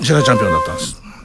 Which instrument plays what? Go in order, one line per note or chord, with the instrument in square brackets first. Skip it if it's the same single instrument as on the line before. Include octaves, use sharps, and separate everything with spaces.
[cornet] C5